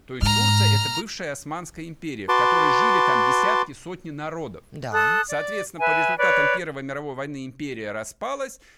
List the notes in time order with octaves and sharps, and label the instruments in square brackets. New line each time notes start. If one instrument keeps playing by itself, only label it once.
[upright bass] G#2 [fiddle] A#5 F6
[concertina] F#4 B4 A5 C6 D6
[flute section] A4 D#6 F#6
D5
B4 E5 G#5
B4 C#5 D5